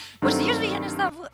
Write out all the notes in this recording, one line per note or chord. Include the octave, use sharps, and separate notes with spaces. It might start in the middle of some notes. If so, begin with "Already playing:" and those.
G2 D#3 F#3 A3 C4